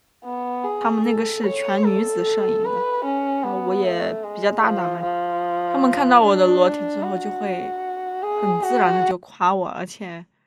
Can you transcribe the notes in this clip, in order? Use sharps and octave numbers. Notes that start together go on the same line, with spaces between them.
B3
G#4
A4
C#5
A4
B4
C#4
B3
A3
G#3
F3
F3
D4
F#4
G#4
F#4